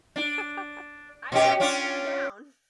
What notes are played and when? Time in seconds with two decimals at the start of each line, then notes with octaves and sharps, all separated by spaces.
0.16 D4
1.32 B2 C#4 G4
1.60 C#4 D4 F4